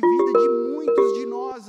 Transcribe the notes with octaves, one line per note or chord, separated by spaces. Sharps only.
F4
G4
A#4
A#4
G4